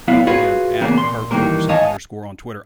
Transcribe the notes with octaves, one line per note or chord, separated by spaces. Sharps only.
C2 F#2 B3 E4 F5
F4 F#4 G#4 B4 C#5 F5
E2 C#3 A#3 B3
A#2 C6
D#3 E3 G3 A#3 A#4
C#5 D#5 F5 G#5 A5